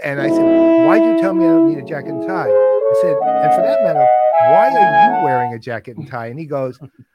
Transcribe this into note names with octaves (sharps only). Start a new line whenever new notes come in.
C3 F#3 A3 C4 D#4 E4
E4
C#3 F#3 A3
E4 G#4
G#4 C5
A4 C#5
D#3 A3 C#4 D#5 F#5
C#5 E5
D#5 F#5
E5 G#5
E3 A3 C#4 E5 G#5
F#5 A5